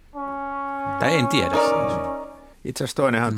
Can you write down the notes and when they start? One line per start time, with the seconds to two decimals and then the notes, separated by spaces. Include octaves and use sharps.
0.16 C#4
1.53 D#4 A#4 D5